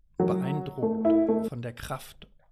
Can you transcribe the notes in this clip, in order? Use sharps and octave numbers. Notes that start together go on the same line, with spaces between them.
F#3
A3
E4
A3